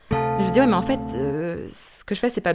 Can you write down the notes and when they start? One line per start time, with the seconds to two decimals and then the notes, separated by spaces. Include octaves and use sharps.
0.11 D2 C3 A3 A4 F5 A5